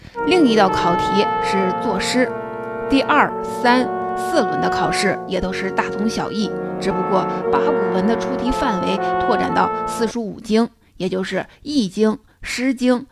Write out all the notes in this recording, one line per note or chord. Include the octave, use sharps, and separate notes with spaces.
C2 C3 D#3 F#3 A#4
A4
C2 A#2 F3 A#3
C2 A#2 A3 A#4
A#2 F#3 A3 A4
F#4
A#2 F3 A3
F#2 C#3 F#3 A#3 A#4
F2 D#3 F#3 A#3
A4
A2 F#3 A#3 A#4
A2 F3 A3 A4
F#4
A#2 F3 A3 A4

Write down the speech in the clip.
另一道考题是作诗。第二、三、四轮的考试也都是大同小异，只不过八股文的出题范围拓展到四书五经，也就是《易经》《诗经》